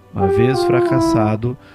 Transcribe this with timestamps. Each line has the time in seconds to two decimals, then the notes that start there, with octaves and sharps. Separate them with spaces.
0.20 G4
0.54 F4
0.88 E4